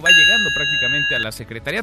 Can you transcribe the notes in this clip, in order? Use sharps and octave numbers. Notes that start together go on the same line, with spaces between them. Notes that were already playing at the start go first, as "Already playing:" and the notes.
G#6 F7